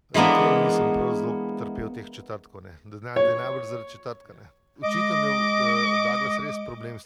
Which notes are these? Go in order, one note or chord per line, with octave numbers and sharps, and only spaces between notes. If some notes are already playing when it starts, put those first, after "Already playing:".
E3 G#3 A#3 B3 D4
C#5
G#3 D#5 D6